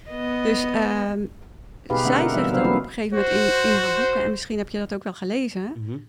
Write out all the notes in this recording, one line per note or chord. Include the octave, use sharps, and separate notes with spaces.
B3 D#5
B2 D#4 G4 G#4 B4 F5
D3 A3 C4 D4 E5 F#5
A#4
E3 G3 B3 D#4 F4 E5
C3 F#3 B3 D4 C5 F5
F#3 A#3 C#4 B4
F#4 C5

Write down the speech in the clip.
Dus um, zij zegt ook op een gegeven moment in, in haar boeken, en misschien heb je dat ook wel gelezen, Mhm.